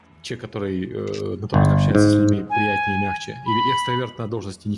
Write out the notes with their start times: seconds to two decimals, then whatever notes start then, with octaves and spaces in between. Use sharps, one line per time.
1.54 G1
1.95 G#2
2.50 G#5
3.46 B5